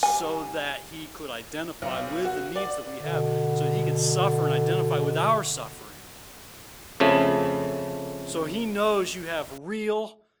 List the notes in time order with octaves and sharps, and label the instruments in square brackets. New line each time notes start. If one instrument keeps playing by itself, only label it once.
[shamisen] G3 G#5
[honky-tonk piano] B1
F#4
D5
[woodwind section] B2 D3
[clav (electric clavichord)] F2 C#3 A3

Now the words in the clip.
so that he could identify with the needs that we have, so that he could suffer and identify with our suffering. So he knows you have real